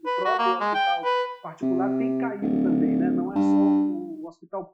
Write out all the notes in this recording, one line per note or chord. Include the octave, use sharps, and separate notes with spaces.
B4
F#4
A#3
G#3
G5
B4
C3
D1
G2